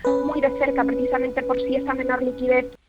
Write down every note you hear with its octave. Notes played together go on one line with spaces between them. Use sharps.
C#4 B4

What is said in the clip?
muy de cerca, precisamente por si esa menor liquidez